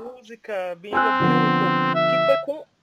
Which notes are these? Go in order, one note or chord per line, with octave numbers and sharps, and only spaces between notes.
C4 G#5 E6 F#6
D3 F3 B3
E5